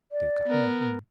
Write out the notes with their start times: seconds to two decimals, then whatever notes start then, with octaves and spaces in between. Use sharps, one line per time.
0.12 D5
0.47 B3 A#4